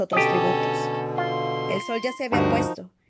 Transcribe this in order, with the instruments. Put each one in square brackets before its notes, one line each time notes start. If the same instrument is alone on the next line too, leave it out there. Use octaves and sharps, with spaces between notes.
[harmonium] B2 D3 [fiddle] C#4 A4 [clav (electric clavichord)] G4 D#5
[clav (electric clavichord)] F4 [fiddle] C6
[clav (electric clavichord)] D2 G2 [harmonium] F3 D#4 [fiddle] F#4 A#4